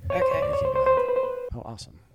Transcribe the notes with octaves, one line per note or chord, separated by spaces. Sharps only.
C#5
C5
C#5
D5
C#5
C5
C5
C5
B4
B4
C5
B4